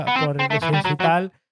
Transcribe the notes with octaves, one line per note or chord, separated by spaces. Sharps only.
B3
C4
C4
A3
E3
G3
F#3
F#3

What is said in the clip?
por el descenso y tal,